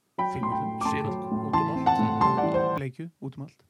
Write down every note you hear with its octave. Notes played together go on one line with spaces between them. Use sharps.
F#3 G5 B5
A2 C6
G5 B5
A2
D6
A3 A5 C6
F#3
A2
E3 A5 C6
C4
F#5 A5
A2
G3 A5 C6
D5 F#5
E3
C5